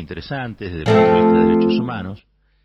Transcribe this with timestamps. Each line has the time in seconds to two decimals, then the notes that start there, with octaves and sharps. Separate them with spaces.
0.86 F3 A3 C4